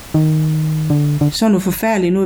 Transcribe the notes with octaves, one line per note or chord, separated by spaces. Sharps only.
D#3
D3
D3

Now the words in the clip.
sådan noget forfærdeligt nu.